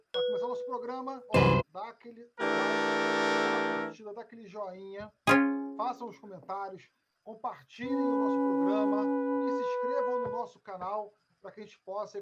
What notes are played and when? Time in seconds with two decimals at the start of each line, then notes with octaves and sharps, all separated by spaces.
0.14 B4
1.34 C2 F#2 C3 E3 B4 C5
2.40 E3 A3 D4 G4 A4 A#4
5.27 C#4 F4 G#4
7.85 C#4 B4